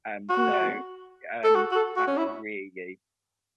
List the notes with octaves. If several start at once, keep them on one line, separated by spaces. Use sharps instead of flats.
F#4
A4
F#4
F#4
A4
F#4
C#4
E4